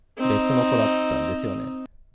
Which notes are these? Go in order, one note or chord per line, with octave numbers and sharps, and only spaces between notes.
C4 D#4